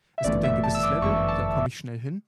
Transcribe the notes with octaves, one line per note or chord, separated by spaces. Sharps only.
E5
G1 F#2 E3 A3 D5
E5
A5
E6
D6
G1 F#2 E3 A3 C#6
A5